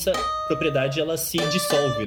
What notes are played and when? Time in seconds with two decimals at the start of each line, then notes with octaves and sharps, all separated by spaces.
0.14 D#5
1.38 D5
1.70 D5